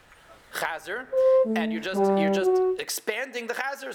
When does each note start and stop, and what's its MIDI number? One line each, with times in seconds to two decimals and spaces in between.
1.13 1.45 72
1.45 1.78 57
1.94 2.35 55
2.41 2.71 66